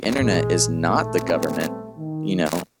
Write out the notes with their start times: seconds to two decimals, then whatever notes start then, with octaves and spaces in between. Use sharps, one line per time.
0.21 A1 A#2 E3 G#3
0.86 G#2 A3
1.21 G3 B3 C4
1.97 D#3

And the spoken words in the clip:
internet is not the government, you know,